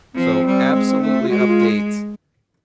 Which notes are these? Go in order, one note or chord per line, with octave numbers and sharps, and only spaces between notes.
F3 C4
G3
G#3
A3
F4
G#3 F#4
F#4
F4